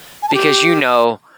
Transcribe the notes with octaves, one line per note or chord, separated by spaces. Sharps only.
G#5
A5
G4